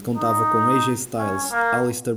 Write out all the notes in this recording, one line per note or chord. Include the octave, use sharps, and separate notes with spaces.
D#4
C#4
A#3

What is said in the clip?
contava com AJ Styles, Aleister